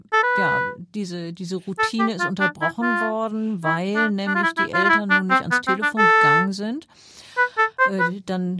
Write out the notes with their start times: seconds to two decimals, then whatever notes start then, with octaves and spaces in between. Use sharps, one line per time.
0.13 A4
0.23 B4
1.79 A4
1.99 G4
2.20 F4
2.40 D4
2.61 E4
2.82 F4
3.64 E4
3.95 D4
4.27 D4
4.35 F4
4.43 E4
4.58 E4
4.74 F4
4.84 F4
4.89 E4
5.10 D4
5.30 C4
5.51 B3
5.67 C4
5.82 D4
5.98 A4
7.37 B4
7.58 A4
7.79 C5
7.99 B4